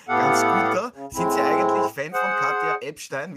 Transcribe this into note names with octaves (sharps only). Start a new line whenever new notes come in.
A2 B3 G4 A4 F5 F#5
C#3
A2 G#3 C4 E4
G#4 C5 F#5